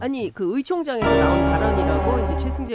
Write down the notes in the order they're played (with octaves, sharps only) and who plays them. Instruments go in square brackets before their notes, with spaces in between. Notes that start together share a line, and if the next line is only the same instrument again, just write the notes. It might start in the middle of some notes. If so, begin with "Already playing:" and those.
[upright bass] D1 [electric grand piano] C#2 [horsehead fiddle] G3 C#4 [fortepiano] E4 A#4 D5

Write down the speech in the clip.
아니 그 의총장에서 나온 발언이라고 이제 최승재